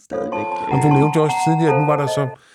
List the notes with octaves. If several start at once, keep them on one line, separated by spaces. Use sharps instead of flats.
C#4 F4 A4 C5 C#5 F5
A5 C6
A5 C6
F#5 A#5
A5 C6
F#5 A#5
F#4 A4 C5 F5 A5
D#5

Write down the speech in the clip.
stadigvæk. Og du Øh, nævnte jo også tidligere, at nu var der så